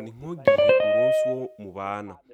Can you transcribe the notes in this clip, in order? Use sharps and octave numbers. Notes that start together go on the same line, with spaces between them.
C#5
D5
C5
D#5